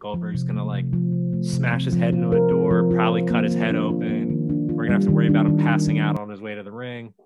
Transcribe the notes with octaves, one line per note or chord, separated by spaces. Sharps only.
F3
C3
A3
C3
F3
C3
A3
C3
C4
F3
F4
A#4
C4
F3
F4
A#4
A#3
D#3
D4
F4
A#3
D#3
D4
F4
G3
D#3
D4
D#3
G3
D#3